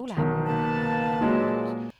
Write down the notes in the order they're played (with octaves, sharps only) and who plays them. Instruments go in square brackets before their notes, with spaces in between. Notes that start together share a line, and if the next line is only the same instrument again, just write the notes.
[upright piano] B1 D#3
[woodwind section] A#3 B4 A5
[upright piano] A#2 F#3 G#3